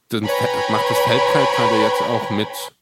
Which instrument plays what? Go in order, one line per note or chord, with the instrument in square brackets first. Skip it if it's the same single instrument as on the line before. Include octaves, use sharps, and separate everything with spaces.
[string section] B4 C#5 G5 G#5 A#5 B5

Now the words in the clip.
den, macht das Feld breit, gerade jetzt auch mit.